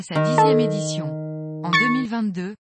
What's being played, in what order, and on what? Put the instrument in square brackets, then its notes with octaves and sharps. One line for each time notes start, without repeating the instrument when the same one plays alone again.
[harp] D#3
[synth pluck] A4
C#6 A6 C#7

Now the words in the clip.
sa dixième édition. En 2022,